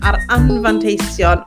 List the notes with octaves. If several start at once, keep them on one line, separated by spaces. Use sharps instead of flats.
A#6
D3
G#4
E4
D2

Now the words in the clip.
a'r anfanteision